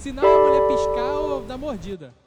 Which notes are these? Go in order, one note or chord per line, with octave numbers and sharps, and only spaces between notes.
G4 A4 D5 B5